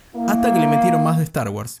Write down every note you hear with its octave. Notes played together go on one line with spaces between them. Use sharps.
A#3 E4